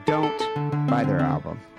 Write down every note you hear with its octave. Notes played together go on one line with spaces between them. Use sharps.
A4
A4
A4
D3
D3
C4
D3
C4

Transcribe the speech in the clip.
Don't buy their album.